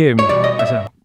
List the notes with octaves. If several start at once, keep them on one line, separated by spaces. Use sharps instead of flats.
C#5
E2 B2 G3 D5
D#5
E5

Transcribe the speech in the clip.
Øh, altså,